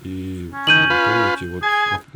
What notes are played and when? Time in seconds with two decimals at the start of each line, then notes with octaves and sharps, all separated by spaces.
0.52 C#4
0.67 D#3 G6 D#7 F#7
0.90 F4 B4
1.63 G#4 G#5